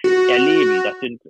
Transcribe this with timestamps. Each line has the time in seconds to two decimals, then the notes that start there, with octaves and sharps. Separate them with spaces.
0.04 F#4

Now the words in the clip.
erleben. Das sind